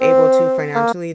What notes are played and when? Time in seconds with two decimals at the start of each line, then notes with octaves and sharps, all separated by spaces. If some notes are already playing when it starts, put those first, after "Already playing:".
Already playing: C4
0.75 A#3